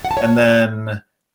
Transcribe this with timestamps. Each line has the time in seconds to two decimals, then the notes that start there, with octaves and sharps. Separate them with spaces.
0.05 F#5
0.11 A5
0.17 C#5